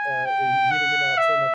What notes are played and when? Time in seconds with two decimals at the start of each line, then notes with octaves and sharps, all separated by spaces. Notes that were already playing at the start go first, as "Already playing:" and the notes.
Already playing: G#5
0.25 G5
0.71 F#5
1.18 E5